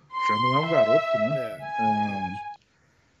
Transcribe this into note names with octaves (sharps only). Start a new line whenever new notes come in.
C6
E5
G#5